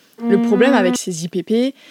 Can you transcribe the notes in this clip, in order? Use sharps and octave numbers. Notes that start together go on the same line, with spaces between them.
A#3
B3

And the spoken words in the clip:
Le problème avec ces IPP,